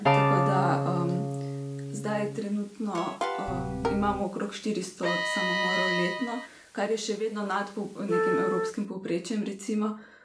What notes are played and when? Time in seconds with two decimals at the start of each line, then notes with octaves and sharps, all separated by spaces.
0.05 C#3 F5 A5 D6
2.95 C#5 E5
3.21 F4 G4 B4 F5 F#5 A5
3.48 D1 C3
3.85 G4 A#4
5.03 D#5 B5
8.09 A4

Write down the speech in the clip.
-huh. Tako da um, Zdaj, trenutno um, imamo okrog 400 samomorov letno, kar je še vedno nad nekim evropskim povprečjem, recimo,